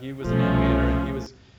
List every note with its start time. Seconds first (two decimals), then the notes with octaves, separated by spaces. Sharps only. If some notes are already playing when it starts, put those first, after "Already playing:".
0.24 C2 B2 F3 A3 C#4